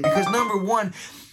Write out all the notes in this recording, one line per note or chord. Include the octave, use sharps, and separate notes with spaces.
D#5
G5
D6
C6